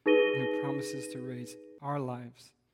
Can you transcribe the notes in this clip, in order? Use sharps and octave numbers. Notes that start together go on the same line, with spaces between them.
D#4 G#4 B4 A#6 D#7 G7